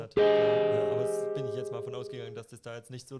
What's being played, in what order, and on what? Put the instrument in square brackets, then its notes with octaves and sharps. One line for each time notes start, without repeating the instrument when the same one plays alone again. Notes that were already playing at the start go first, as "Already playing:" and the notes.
[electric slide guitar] G4 C5 D#5 [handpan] G#4